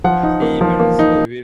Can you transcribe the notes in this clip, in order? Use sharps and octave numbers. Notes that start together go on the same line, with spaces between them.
F3 F#5
D#4
A#3
F3
A#3
D#4